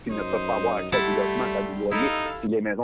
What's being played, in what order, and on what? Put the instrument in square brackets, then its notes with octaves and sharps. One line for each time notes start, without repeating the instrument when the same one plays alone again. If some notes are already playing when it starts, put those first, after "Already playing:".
[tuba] F#2 [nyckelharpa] D#4 [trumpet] C5
[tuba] G3 [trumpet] A3 [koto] E4 F#5 A5 [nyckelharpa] G4 C6
[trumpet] D#4 [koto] E4 [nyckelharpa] A4 F5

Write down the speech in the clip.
qu'ils ne peuvent pas avoir accès à du logement, à du loyer, puis les maisons